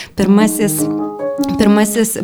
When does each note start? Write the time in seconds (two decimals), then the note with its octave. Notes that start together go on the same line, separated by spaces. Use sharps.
0.19 F#3
0.39 G#2
0.59 D#3
0.79 G#2
0.99 G#4
1.19 C#5
1.38 C#4
1.59 G#3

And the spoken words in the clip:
Pirmasis Pirmasis